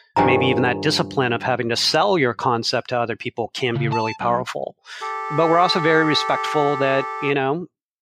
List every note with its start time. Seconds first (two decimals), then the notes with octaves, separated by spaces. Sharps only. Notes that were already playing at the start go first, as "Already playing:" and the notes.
0.16 G2 D#3 F3 G4 G#5 A#5
3.76 C#3
3.93 A5
4.21 B1
5.01 G4 A4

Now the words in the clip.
maybe even that discipline of having to sell your concept to other people can be really powerful. But we're also very respectful that, you know,